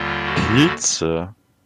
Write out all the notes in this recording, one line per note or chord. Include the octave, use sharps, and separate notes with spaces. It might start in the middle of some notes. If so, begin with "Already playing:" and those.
Already playing: D#2 D3 G3 F4
F#4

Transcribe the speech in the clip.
Pilze?